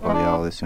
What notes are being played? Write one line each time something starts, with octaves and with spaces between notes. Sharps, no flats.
A3
G#3
D4